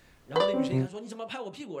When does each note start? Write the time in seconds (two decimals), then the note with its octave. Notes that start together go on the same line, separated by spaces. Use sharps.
0.36 B4 D5
0.54 C4 C#4
0.72 C3